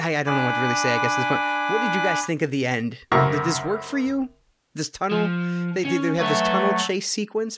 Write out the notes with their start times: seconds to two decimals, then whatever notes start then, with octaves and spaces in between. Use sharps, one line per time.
0.26 D4 G#5 B5 D6
3.12 C#2 F#2 C3 F#4 A#4 C#6
5.11 F3
5.85 C#4
6.19 F#3 A3 B4 E5